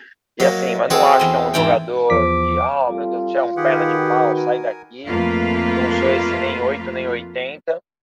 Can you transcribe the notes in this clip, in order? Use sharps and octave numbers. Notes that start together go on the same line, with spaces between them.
F#3 A#3 D#5
C4 F#4 G#4 A4
E2 C6
G#2 E3 G5
E2 F3 D6 B6
G3 C4 F4 A4
D#3 G4 G#4 B4 F#5
F#4
A#4 G#5
F2 A3 A#3 F4 B4 F5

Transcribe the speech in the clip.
E assim, mas não acho que é um jogador que, oh meu Deus céu, é um perna de pau, sai daqui. Não sou esse nem 8 nem 80.